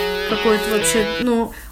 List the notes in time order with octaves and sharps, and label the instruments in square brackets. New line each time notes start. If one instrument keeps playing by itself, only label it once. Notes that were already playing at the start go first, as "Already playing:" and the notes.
Already playing: [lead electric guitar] F#3 [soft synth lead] G#4
[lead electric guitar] E3
F#3
[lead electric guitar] E3 [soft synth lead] B4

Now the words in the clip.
какой-то вообще, ну,